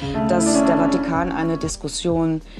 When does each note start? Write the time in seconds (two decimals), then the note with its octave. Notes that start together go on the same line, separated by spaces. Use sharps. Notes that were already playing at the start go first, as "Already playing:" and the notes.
Already playing: C#3
0.14 A3
0.38 E4
0.46 D4
0.55 C#4
0.64 D4
0.84 C#4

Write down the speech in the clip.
dass der Vatikan eine Diskussion